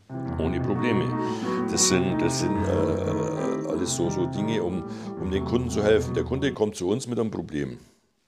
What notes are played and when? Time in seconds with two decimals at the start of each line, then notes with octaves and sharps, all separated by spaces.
0.10 C3 E3
0.26 E2
0.41 C3 E3
0.59 B2
0.75 A3 D#4 F#4
0.91 B2
1.08 A3 D#4 F#4
1.24 A2
1.41 F#3 B3 F#4
1.57 A2
1.73 F#3 B3 F#4
1.90 C3
2.05 E3 A3 D#4
2.22 C3
2.39 E3 A3 D#4
2.55 F#2
2.71 D#3 A3 E4
2.88 F#2
3.03 D#3 A3 E4
3.20 D#3
3.37 A3 C4 E4 G4
3.53 D#3
3.70 A3 C4 E4 G4
3.86 C3
4.02 D#3 G3 D#4
4.18 C3
4.35 D#3 G3 D#4
4.51 A2
4.68 E3 G3
4.84 A2
5.00 E3 G3
5.17 E2
5.33 C3 F#3 A3
5.49 E2
5.65 C3 F#3 A3
5.82 E2
5.98 B2 F#3
6.14 E2
6.31 B2 F#3